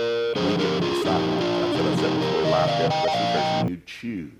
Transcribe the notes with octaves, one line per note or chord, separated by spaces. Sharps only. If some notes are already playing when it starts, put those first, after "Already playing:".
Already playing: A#4 D5
D3 F3 G#4 C5
G#4
G4 A#4
F4 G#4
A#2 F3 D#4 G4
D4 F4
C3 F3 D#4 G4
G#4
D#4 G4
G4 A#4
C3 D#3 D#5
D5 F5
D#5 G5
G5
A#2 F3 D5 F5
D#5 G5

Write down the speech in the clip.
We get to decide. God said, I set before you life, death, blessing, cursing. You choose.